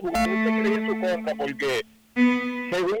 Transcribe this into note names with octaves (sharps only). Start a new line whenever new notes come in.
A3
B3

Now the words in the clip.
jugador se cree en su contra? Porque según